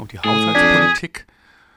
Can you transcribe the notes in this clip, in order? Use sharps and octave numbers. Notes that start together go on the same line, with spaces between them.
A2 G#4
F2 D4 G#6 B6